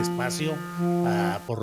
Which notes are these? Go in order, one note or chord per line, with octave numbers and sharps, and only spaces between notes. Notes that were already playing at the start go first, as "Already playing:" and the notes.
Already playing: F3
F3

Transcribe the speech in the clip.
espacio uh, por